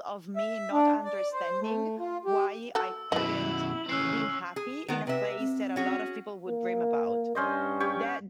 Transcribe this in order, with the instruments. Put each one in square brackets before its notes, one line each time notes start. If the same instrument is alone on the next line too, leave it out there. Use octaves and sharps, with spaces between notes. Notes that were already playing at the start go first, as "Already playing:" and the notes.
[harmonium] E5
D4
D5
C5
A3
F4
G4
[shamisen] A3 F#4 A4 [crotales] E6
[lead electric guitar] F#2 B2 [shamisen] B3 D#5 [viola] E4 [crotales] F#7
[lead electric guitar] C#3 E3 [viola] C#4 [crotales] E6 F#6 C7
[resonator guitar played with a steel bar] G#4
D#3 B3
[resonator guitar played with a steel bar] C3 E5 [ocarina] B4
[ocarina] C4
[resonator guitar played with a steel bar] C#4 F#4 G#4
[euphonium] A#3
[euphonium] G2 [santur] C#4 C5 D#5
[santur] G4 C#5